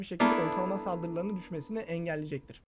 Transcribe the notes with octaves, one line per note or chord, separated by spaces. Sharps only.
A#3 B3 D4 E4 A4 B4